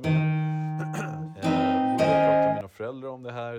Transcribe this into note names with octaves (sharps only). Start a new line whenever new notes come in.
D#3
C4 D#4 B4
D#3 C#4 A#4 C5 D#5